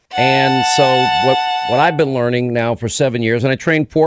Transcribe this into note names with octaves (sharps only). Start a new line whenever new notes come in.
F#5 A5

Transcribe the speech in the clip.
And so what what I've been learning now for seven years, and I train four